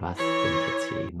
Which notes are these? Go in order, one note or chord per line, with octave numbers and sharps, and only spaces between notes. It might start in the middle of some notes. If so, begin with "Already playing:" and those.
E3 C#5